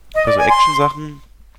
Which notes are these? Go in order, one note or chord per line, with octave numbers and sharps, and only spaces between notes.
D#5
D5
G#5
C6